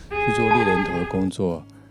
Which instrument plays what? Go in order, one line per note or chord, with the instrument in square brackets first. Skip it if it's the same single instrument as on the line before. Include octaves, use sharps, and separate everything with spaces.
[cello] G#4
[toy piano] A5